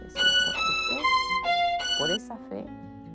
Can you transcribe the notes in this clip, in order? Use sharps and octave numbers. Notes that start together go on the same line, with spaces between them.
F#6
E6
C6
F5
F#6